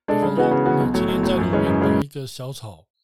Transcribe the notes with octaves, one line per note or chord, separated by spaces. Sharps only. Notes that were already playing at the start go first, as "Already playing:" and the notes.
G#3 D4 A4
C#3
E3 B3 F#4
C#3
E3 B3 F#4
B1
A2 F#3
B1
A2 F#3
F#2
C#3 E3 G#3 C#4
F#2
C#3 E3 G#3 C#4